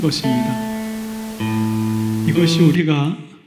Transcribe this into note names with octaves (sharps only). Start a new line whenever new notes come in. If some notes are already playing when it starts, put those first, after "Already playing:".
A3
A2
E3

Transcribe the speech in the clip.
것입니다. 이것이 우리가